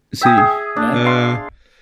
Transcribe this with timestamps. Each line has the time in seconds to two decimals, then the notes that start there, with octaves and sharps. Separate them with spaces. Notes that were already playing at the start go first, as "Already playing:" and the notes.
0.21 E5 G5 G#5 D#6
0.37 G#4
0.76 D4
1.05 F5 C6